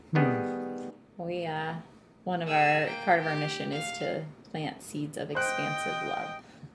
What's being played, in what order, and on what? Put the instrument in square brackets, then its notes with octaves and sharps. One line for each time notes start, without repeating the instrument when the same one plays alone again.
[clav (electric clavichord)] D#3 G3 B3 G#4
[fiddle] G#4 E6
A#3 G5
G4
F5
[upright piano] C5 F#6 [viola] D#5 G5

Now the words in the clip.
Oh, we uh, one of our part of our mission is to plant seeds of expansive love.